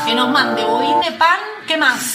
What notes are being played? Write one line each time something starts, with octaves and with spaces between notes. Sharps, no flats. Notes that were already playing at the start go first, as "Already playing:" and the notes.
Already playing: C4 D4
A#4
C3
A#2
D4
D3
D3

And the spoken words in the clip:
Que nos mande budín de pan, ¿qué más?